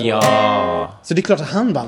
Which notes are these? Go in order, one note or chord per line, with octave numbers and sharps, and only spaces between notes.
G#3 B3 C4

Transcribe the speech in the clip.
Ja. Så det är klart att han vann.